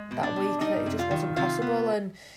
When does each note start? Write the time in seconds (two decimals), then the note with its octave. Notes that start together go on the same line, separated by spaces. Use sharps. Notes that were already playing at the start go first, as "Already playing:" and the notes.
Already playing: G#3
0.11 B2
0.23 D4 D5
0.36 B2
0.61 G3 D#4 D#5
0.86 C3
0.99 F4 F5
1.11 D#3
1.36 C3 F4 F5
1.62 B3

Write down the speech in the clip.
that week that it just wasn't possible, and